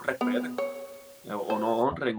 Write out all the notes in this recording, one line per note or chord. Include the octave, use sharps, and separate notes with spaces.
B3
C#5
C5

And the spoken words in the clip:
respeten eh, o no honren